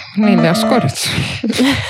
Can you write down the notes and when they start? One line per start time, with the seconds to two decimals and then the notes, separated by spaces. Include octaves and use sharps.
0.23 A#3 D#5 F5
0.38 D5 E5
0.52 A3 D#5 F5
0.63 D5 E5
0.72 D#5 F5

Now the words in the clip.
neljas kord